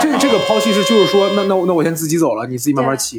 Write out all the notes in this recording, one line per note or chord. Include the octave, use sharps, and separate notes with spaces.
C5 C#5